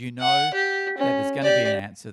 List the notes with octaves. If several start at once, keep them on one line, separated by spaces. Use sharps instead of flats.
F#5
G4
C#4
G4 D5